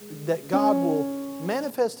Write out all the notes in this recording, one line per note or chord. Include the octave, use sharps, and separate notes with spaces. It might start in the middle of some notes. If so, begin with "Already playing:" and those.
Already playing: G#3
C#4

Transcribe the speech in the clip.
that God will manifest